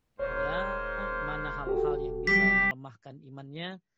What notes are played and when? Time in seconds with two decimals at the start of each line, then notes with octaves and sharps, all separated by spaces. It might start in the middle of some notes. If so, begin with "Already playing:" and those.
0.19 D#1 G#2 A#4 C5 C#5
1.67 F#4 G4 A4
2.27 F#3 G3 G4 B6